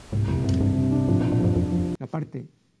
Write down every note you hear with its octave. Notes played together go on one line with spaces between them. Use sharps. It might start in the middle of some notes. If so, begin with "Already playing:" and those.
C2 G#2
C2 F2
G2 C3
F2
G2 D4
C3
D4
G#2 F3
A#2
D4
A#2
G2 F3
F2 F3
F3